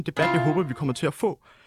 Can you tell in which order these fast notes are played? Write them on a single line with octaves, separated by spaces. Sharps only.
C#3 E4 F4